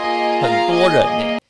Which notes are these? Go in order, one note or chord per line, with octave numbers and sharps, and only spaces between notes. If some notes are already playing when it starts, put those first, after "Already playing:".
Already playing: A#3 F4 G#4 D#5 G#5
F5 A#5
D#5 G#5
A#3 G#4 D#5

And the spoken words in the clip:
很多人呢。